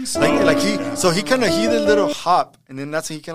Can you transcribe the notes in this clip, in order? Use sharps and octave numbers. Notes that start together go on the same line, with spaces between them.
E4
D4
C#4
D4
E4
D4
D4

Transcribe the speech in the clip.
Like something? like he God. so he kind of he did a little hop, and then that's when he can